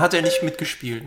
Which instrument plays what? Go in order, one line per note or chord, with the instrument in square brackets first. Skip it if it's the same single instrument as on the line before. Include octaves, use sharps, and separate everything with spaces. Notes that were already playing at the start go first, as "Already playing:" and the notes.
[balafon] C5